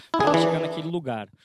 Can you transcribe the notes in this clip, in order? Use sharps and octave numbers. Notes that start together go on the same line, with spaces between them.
E4
G#4
D4
E3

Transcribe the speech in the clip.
para ela chegar naquele lugar.